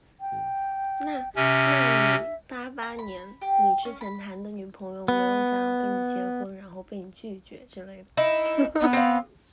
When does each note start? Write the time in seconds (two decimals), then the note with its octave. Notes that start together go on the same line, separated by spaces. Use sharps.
0.20 G5
1.36 C3 C#4 E5
2.82 A#5
2.99 B5
3.41 G4
3.85 C#4
4.01 B5
5.08 B3
8.17 D#4 E4
8.81 B3
8.93 C4 F5